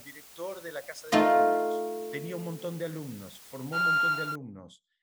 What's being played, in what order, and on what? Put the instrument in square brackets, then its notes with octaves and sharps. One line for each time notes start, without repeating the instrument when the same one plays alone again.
[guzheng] A3 D#4 F4 D#5
[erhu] F6